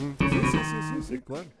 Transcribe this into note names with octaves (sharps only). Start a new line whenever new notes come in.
C#3
C3
B2
D#3